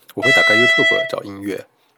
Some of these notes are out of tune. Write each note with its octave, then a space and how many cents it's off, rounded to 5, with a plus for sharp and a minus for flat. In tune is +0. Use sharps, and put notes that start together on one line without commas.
E5 +5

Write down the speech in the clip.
我会打开 YouTube 找音乐，